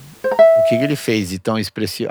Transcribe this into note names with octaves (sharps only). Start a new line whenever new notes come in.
C5
A#5
E5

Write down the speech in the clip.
O, que, que ele fez de tão expressivo?